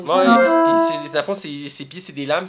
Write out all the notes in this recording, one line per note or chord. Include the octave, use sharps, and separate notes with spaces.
C4
A#3
C5
E4